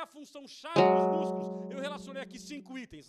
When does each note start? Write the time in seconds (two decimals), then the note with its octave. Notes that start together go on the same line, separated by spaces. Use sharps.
0.76 F#3 G#3